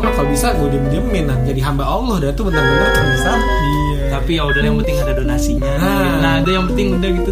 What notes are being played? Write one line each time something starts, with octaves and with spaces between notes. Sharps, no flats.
A3 B3 B4
F3 B3 C4 G4 A#4 G#6
B5
G#6
A3
C5
D5
D4
C#5
C#4
E6
B3
F4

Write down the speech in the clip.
mah kalau bisa gue diem diemin nah jadi hamba Allah dah tuh benar-benar tulisan. Iya. tapi ya udah yang penting ada donasinya. Nah. nah, ada yang penting udah gitu